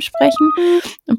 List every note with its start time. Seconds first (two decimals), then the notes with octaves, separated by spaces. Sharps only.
0.14 E5
0.36 D#6
0.57 F4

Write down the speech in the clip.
sprechen. Und